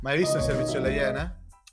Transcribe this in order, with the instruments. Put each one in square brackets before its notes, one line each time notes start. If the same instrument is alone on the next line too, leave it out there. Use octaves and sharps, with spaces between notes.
[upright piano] C#2 D#5
B2 C#5
D#3 D#5
F#3 E5
G#3 E5
D#5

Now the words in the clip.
Ma hai visto il servizio delle Iene?